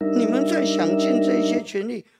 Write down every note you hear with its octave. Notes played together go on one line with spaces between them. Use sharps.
G3 D4 D#4 A#4 E5